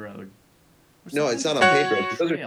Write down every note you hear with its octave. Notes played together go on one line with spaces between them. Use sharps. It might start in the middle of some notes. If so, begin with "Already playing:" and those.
F#4 C#5 F#5